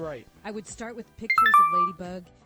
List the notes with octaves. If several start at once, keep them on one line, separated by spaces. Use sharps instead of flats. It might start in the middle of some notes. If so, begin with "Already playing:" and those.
C7
E6
A6
D6